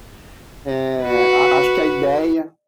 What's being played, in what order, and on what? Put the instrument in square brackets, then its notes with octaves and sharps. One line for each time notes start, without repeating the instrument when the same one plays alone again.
[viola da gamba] F#4 B4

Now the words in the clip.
é, acho que a ideia